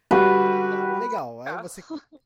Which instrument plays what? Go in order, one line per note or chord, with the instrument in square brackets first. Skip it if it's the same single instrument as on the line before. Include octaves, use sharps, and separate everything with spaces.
[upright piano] G3 F#4 [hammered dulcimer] B4